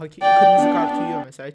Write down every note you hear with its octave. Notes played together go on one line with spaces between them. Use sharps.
D5 G5
B3 D4